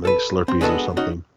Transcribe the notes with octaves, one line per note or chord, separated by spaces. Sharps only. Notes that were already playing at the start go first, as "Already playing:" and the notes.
A4 B4
C4
G#3 B3 D4 F#4 A4 D#5
C#4 D#4 F#4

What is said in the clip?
like Slurpees or something.